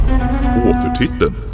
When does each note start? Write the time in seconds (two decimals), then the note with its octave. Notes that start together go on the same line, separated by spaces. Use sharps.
0.08 C4
0.19 B3
0.31 C#4
0.42 B3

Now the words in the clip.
Återtiteln